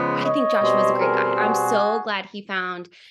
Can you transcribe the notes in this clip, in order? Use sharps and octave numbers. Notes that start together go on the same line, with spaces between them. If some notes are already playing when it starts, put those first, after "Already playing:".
Already playing: C#3 F3 G#3 B3
C#5 D#5
B2 G3 C4
G#4 A#4
F#4 G#4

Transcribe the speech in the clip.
I think Joshua is a great guy. I'm so glad he found